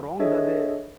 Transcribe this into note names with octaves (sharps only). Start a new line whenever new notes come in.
D4 G#4 A4 C#5 D#5 E5